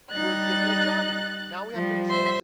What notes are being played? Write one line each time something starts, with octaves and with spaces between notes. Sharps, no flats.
G3 D#4 F#6 A6
F3 G3
C5 E5 C6